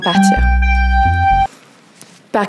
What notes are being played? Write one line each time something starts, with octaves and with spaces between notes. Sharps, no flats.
G#6
G3 G5
B1
G5
F2
F#1